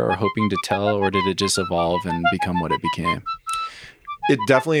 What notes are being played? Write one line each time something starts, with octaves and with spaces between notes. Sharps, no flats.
G#5
C6
C6
D6
G#5
F5
G#5
C6
B5
C6
F6
E6
D6
B5
A5
F5
G#5
A5
B5
B5
C6
E6
E6
D6
G#5
B5
A5